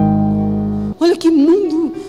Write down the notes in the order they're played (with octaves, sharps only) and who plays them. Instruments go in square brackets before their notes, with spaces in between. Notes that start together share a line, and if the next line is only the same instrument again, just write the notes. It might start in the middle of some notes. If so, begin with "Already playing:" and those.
Already playing: [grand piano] G#1 G#2 D#3 G5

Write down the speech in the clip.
olha que mundo,